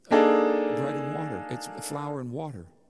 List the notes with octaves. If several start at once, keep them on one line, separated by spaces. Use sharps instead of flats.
A#3 D4 D#4 G#4 A4